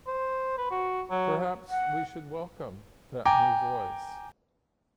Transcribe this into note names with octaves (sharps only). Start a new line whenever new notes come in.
C5
B4
F#4
F#3
F#5
G5 G#5 A#5 D6